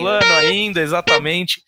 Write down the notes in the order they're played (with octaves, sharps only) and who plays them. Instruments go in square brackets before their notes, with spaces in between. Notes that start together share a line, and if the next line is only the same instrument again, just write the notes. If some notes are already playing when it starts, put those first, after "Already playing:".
[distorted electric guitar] A#4
A#4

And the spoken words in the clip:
plano né? ainda, exatamente.